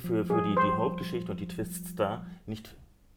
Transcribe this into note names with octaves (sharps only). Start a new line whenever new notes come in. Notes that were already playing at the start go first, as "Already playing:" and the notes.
F3
F3 G3 G#4
C5